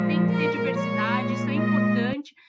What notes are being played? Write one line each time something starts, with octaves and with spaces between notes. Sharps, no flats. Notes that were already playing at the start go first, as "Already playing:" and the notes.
Already playing: A#2 F3 G#3
A#4
A#2 G#3 C#5
D#5